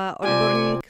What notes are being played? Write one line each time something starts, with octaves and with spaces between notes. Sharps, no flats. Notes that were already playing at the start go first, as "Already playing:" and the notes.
C3 F4 G4 D5 G#5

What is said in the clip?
odborník